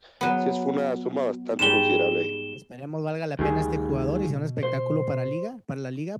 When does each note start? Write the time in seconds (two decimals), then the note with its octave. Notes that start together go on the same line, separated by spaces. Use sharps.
0.21 F#3 B3
1.59 G#2 G3 E7 G7
3.39 D2 D#3 G3 G#4
4.29 B2
4.63 C5